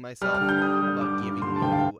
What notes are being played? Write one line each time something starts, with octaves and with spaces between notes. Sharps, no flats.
G3 F6
F6
D3
G6
G3 D#6
G3
G2 D6
G2
D3 C6
A5
D2 G5
F5